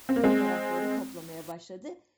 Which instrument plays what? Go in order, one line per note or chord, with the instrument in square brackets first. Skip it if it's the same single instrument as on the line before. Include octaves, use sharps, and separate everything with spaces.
[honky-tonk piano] C4
A#3
G#3 C4